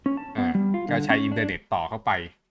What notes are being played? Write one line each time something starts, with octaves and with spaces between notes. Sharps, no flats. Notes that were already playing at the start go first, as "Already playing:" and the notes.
C#4
A5
B3
G3
F4
D3
C#4
D4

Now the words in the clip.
อ่าก็ใช้อินเทอร์เน็ตต่อเข้าไป